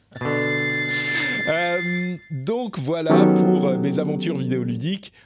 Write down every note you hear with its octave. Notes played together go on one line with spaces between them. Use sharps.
B2 D3 A6 C7
D#3 F#3 B3 C#4 G4 A4